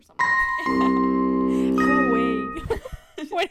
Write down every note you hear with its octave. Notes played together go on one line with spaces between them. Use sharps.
B5 C6 A#6
C2 C6
D#6 A#6